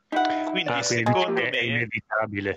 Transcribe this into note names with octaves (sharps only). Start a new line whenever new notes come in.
D#4 E4 G4 F#5
B4 D5
G#3 G#5
F3 A#3 G4